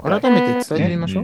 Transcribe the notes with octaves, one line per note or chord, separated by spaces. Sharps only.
B3